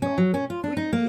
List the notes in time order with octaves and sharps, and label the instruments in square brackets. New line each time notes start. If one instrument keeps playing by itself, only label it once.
[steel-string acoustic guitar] C#4
F#3
C#4
F4
D4
D#4
A#3